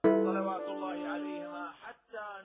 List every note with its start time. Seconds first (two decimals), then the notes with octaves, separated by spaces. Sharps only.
0.04 G3 E4 F4 A4 B4
0.58 D4